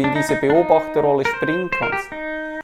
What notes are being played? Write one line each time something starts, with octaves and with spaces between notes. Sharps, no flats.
D4
D#4
D#4
D4
D#4
A#4
C5
C5
A#4
G4
D#4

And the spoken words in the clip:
in diese Beobachterrolle springen kannst,